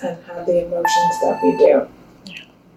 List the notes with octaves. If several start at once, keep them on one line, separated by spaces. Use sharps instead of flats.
A5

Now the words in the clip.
and have the emotions that we do